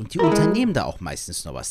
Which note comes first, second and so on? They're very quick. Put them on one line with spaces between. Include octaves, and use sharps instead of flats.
A#4 E4 G#4 G#3